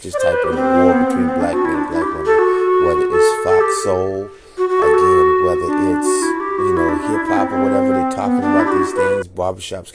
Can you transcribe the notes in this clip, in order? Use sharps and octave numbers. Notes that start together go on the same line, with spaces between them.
D5
C5
B4
G4
B3
C4
B3
C4
B3
C4
D4
F#4
E4
D4
E4
G4
A4
F#4
A4
A4
G4
F#4
F#4
A4
F#4
D4
F#4
E4
G4
F#4
E4
D4
D4
E4
E4
C4
C4
B3
D4
E4
G4
F#4
B4